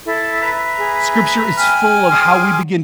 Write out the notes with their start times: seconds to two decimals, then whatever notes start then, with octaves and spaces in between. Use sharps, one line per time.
0.05 E4 A4
0.42 B4 E5 A#5
0.78 G#4
1.57 G5 G#5 F6
2.11 G#4 C6 D6